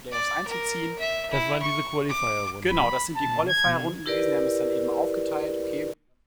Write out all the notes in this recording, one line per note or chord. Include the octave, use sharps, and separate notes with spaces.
D5
A#4
E5
E4
C#6
D6
B5
A5
G#6
E4 G4 A#4 B4 D5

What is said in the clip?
Playoffs einzuziehen. Das waren diese Qualifier-Runden. Genau, das sind die mhm. Qualifier-Runden mhm. gewesen. Die haben es dann eben aufgeteilt, okay,